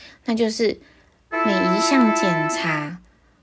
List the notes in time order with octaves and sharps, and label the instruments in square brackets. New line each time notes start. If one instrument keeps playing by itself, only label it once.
[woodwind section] E4 F4 A4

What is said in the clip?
那就是每一项检查